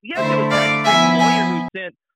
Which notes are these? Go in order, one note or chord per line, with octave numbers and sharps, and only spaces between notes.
D3 A3 E4 C5 E5
D5 F5
F3 B3 E4 E5 G#5
E5 G#5